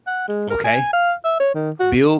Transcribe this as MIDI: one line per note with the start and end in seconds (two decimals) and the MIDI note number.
0.07 0.28 78
0.28 0.49 56
0.50 0.63 70
0.64 0.88 80
0.93 1.13 77
1.25 1.35 76
1.40 1.51 73
1.54 1.71 51
1.80 1.91 66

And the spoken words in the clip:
Okay? Bill